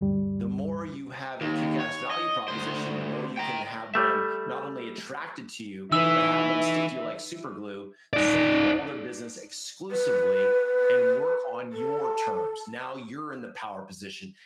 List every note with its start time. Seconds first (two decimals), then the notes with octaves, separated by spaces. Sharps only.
0.01 D2 G2 G3
1.41 D#2
1.80 C#5
2.10 D#5
2.48 D2 C5
3.37 G5 A#5
3.94 G3 A3 E5
5.92 E3 D#4 B4 E5 E6
8.13 D#4 D5
9.91 B4
11.73 A4